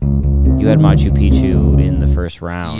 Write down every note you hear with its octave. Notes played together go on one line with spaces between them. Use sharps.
C#2
C#2
C3
D#3
C#2
C#2
C3
C#2
C#3
C#2